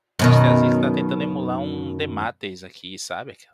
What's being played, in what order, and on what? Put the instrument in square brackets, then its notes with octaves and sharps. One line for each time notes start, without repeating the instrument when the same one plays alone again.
[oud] F#2 B2 D#3